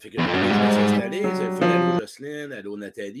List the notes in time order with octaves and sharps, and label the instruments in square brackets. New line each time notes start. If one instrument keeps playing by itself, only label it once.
[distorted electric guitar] E2
F2
F#2
G2
[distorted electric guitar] G#2 [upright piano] G3
[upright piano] F#3
F3